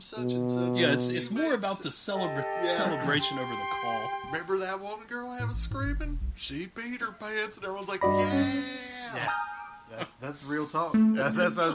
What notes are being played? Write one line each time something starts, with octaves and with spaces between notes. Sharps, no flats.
B2
G4 A4 D#5
G4 G5 C6
A2
A1
G#2
G1
E1
B1
G2 F#4 D5 D#5 B5 A#6
C#4
G#5 A#5 D#6 F6 G6
A3